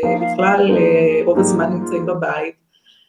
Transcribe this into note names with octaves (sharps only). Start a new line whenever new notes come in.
F3 A#3 D#4 A#4 F5
F5
F5
D5
F3 A#3 D#4 A#4 C5
G#4
G#2 G3 A#3 D#4 G4
F4
F4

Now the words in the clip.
בכלל רוב הזמן נמצאים בבית,